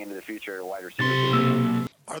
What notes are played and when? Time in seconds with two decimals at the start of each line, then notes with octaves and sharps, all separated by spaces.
0.99 B1 C3 C6 A6
1.33 A#3 E6